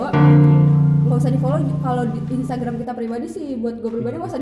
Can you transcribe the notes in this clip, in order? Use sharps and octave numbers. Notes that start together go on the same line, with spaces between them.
F2 D3 A#3